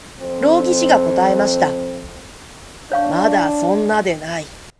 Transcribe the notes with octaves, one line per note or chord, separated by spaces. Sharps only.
F2 C4
D4 C#5 F5 C#6